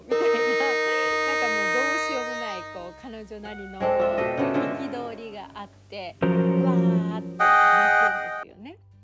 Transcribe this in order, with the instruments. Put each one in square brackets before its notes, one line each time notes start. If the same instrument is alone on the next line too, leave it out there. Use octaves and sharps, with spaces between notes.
[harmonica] D#4 [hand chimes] A#4
[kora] F#5
G#3 C4 D4 A4
F4 E5
B2 G4 A4 D#5
C#3 A3 B3 D4
D3 G#3 F4 E5
[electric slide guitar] F3 F#3 C#4 A#4 C5
[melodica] G#4 D#5 F#5 G5